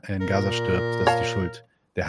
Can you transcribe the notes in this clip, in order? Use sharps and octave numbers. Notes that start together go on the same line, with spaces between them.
A#2 A#4
C#5 F5 A5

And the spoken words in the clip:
in, Gaza stirbt, das ist die Schuld der